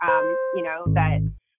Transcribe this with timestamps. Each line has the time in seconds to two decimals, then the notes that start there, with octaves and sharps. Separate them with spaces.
0.08 C5
0.86 G#1